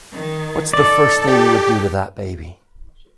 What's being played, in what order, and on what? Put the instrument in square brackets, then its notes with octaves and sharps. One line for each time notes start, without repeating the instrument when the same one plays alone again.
[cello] D#3
[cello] D#4 A4 [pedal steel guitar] D5
[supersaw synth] G4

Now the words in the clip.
What's the first thing you would do to that baby?